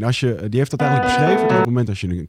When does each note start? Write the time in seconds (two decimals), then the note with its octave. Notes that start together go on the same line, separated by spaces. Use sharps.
0.80 B3
1.03 B3
1.27 A3
1.50 F#3